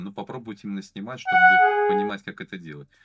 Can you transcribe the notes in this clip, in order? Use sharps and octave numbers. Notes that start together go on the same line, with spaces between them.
F#5
G#4